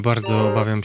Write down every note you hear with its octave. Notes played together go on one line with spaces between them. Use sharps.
G4 D5 G5 A#5
A#4
G#4 C5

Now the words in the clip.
bardzo obawiam